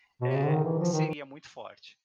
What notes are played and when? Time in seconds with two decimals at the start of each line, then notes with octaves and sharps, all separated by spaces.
0.21 B2
0.29 C3
0.36 C#3
0.43 D3
0.50 D#3
0.64 E3
0.79 F3
0.93 D#3